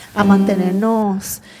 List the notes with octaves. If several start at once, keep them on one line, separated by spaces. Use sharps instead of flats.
G3 C4 D#4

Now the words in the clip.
a mantenernos